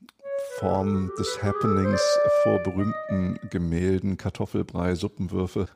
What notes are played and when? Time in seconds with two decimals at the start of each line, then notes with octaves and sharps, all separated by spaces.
0.22 C#5
0.50 B4
0.59 A4
0.68 G4
0.79 A4
0.92 F#4
1.07 G4
1.17 A4
1.26 B4
1.45 G4
1.54 G#4
1.64 A4
1.84 C5
1.93 D5
2.79 D#5
3.08 D5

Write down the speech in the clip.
Form des Happenings vor berühmten Gemälden, Kartoffelbrei, Suppenwürfe.